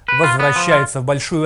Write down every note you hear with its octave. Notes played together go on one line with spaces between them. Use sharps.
B4
F4
B3
F3
F4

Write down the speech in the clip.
возвращается в большую